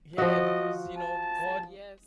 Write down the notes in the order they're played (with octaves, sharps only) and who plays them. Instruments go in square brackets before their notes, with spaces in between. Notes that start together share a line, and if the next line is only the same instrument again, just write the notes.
[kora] F3 F#4 [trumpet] D#5
[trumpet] A5